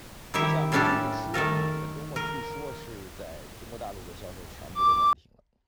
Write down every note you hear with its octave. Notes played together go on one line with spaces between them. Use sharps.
D#3 E4 G4 E5
A2 G3 C#4 D4 G4 A4
D#3 A3 A4 A#4
A#4
D6